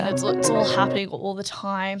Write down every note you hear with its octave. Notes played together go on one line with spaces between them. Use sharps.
C3 C#5
F#4
C#5
D#3 C5
D#5
C#5
C3 C#5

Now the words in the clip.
and it's it's all happening all the time.